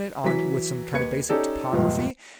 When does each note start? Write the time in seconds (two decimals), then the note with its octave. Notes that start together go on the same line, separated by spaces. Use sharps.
0.24 E3 F#3 B6
0.93 D#2 B4 G#6 C#7
1.29 C#4 D#4 G4 A4 D5
1.72 F1 C#2 G2 A#2 F3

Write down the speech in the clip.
it on with some kind of basic topography.